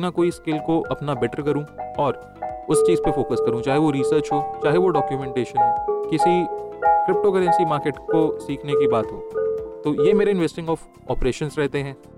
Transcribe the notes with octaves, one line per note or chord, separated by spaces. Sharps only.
B4
D#5 F#5 A#5
B4
D#5 F#5 A#5
B4
D#5 F#5 A#5
B4
D#5 F#5 A#5
A4
D5 G5 A#5 C#6
A4
D5 G5 A#5 C#6
A4
D5 G5 A#5 C#6
A4
D5 G5 A#5 C#6
G#4
B4 E5 G#5
G#4
B4 E5 G#5
G#4
B4 E5 G#5
G#4
B4 E5 G#5
E4
A4 C5
E4
A4 C5
E4
A4 C5
E4
A4 C5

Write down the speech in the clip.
ना कोई स्किल को अपना बेटर करूँ और उस चीज़ पे फोकस करूँ, चाहे वो रिसर्च हो, चाहे वो डॉक्यूमेंटेशन हो, किसी क्रिप्टो करेंसी मार्केट को सीखने की बात हो। तो ये मेरे इन्वेस्टिंग ऑफ़ ऑपरेशन रहते हैं।